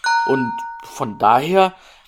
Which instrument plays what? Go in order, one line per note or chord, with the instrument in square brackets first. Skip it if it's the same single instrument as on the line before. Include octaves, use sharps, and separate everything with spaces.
[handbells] A#5 F#6